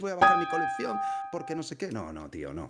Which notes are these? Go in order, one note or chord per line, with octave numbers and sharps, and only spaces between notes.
G5 D#6 G#6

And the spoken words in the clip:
voy a bajar mi colección porque no sé qué. No, no, tío, no.